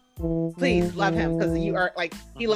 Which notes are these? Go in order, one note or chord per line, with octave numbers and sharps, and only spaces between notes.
E3
F3
E3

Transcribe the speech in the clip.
please Yeah. love him because you are like he Mhm.